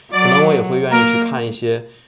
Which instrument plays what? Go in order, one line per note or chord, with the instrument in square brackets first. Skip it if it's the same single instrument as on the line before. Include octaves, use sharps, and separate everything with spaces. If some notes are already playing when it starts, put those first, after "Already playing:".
[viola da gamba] F#3 [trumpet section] D5
[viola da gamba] A#3 [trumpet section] A#4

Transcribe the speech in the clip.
可能我也会愿意去看一些。